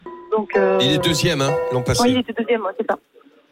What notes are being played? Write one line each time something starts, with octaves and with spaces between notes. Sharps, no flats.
F4
B4 E5 G5 B5
F4
B4 E5 G5 B5
B4